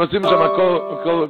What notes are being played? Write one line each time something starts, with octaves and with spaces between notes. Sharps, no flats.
G3 E5 C#6